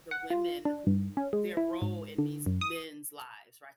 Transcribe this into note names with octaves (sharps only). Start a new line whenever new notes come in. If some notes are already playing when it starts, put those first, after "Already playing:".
F#5
F4
D4
G2
C#4
G#3
E4
G#2
D3
F#2
D#6